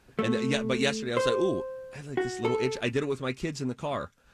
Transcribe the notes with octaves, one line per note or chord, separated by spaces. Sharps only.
A3
C5
F#4
A4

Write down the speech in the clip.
And yeah, but yesterday I was like, ooh, I have like this little itch. I did it with my kids in the car.